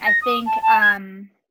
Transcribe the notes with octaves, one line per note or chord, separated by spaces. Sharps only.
A#6
D#6
A5
A5
G#6